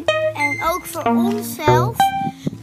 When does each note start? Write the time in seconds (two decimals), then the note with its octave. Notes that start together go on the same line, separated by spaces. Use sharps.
0.08 D#5
0.40 C7
1.06 A#3
1.68 B2
2.00 G5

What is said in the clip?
en ook voor onszelf.